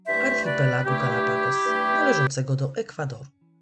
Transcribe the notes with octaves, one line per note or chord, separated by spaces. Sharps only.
G2 E3 A3 C5 E5
B4 D5
G2 E3 A3 E4 G4
G2 E3 A3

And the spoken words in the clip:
archipelagu Galapagos, należącego do Ekwadoru.